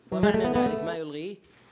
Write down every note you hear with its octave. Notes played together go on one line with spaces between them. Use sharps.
F#3
G#3
A3
B3
B3
A3